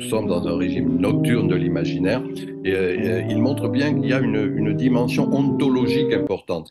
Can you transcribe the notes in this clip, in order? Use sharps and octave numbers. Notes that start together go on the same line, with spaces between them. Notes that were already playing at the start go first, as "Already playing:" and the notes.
Already playing: B2
G#3
C#4
C3
D#3
F3
C#4
G3
G3
F#3
A2
D4
B3
C#3
G3
D#3
C3
A3
C3
A#4
D4